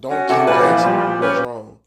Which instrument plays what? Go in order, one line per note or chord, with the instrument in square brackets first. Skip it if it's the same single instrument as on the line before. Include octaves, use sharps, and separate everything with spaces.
[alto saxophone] C#4 [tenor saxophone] F#4
[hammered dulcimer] C3 G#4 D5 [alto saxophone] F#4 [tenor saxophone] A4
[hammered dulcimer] A#2 G3 [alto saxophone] B4
[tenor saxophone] E3 [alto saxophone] F3
[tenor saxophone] G3 [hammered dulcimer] F4 G4
[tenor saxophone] C#4 [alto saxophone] B4 [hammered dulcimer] G5